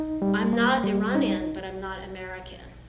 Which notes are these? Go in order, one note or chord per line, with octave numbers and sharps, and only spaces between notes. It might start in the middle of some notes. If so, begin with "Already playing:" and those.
Already playing: D#4
G3
A#3
G3
D#4